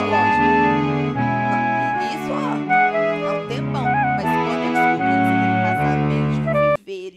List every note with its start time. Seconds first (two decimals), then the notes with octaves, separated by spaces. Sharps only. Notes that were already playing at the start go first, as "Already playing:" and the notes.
Already playing: G#2 G#3 B3 D4 G#4
0.11 A5
0.37 E2 D3 A3 D4 G#4
1.15 B2 G#3 C#4 E4 G#5
1.92 D3 A3 D4 F#4
2.68 E3 G#3 D4 G#4 F#5
2.94 E5
3.20 D5
3.46 E2 C#3 G#3
3.85 F#5
3.94 G#5
4.04 F#5
4.23 E3 B3 E4 G#4 A5
4.74 F#5
4.99 A2 F#3 C#4 F#5
5.77 D2 D3 A3
6.46 E5
6.54 D5